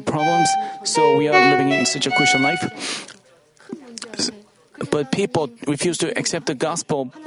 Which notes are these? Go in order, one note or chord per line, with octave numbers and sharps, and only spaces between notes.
G5
A#4
F#4
E5
F#5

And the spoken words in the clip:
problems. So we are living in such a Christian life. But people refuse to accept the gospel